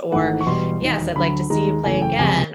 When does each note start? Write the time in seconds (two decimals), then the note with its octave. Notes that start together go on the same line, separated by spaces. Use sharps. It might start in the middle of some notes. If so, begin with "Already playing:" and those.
0.12 G#1 G#2 E3 A3 F#5
0.41 C#6
0.46 E1 E2 B2 G3 C6
0.81 E1 D#2 D#3
1.15 D2 D3 F#3 B5
1.50 D#2 D#3 G#3 A#5
1.84 F#1 E2 C#3 E3 A3 G#5
2.02 G5
2.19 C#2 C3 F3 G#3 G#5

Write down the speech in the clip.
Or, Yes, I'd like to see you play again.